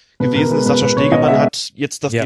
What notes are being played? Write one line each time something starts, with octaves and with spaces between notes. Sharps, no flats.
B2 B4
B2 A#4
G#3 B4
B2 B4
B2 B4
B2 C#5
B2 D#5
F#5
G#3 E5